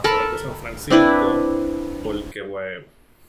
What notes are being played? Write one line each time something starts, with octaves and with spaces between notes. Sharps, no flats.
A4 A#4 A5 B5
C4 D4 E4 B4